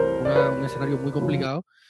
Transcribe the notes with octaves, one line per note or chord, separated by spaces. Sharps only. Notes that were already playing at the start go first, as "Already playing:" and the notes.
Already playing: C2 C3 E3 A3 A#4 C5 C#5
D5
B4 C#5
F#2 C#3 F3